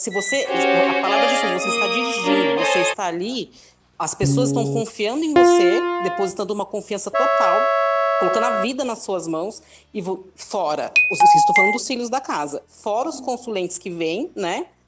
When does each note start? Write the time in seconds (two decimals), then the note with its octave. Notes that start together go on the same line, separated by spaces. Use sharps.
0.14 B6
0.46 C#4 F#4 G4 C5 C#5
1.05 C#4 G#4 D5 D#5 F5
1.60 A#3 D#6
2.24 A#3 C#4 D4 A#4
2.58 A4 C5 C#5 D#5 G#5 D#6
4.23 C#3
5.36 F4
7.14 C#5 E5
10.96 D#7
11.20 G#5
11.56 C7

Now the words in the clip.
Se você. A palavra tudo, você está dirigindo, você está ali, as pessoas estão confiando em você, depositando uma confiança total, colocando a vida nas suas mãos, e fora, os, estou falando dos filhos da casa, fora os consulentes que vêm, né?